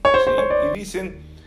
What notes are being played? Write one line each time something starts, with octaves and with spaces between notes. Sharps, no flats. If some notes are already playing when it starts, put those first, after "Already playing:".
C#5
C5
C5
C#5
D5